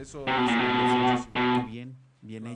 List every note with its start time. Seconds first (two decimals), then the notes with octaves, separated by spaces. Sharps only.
0.27 C3
0.37 B2
0.48 A#2
0.59 B2
1.36 B2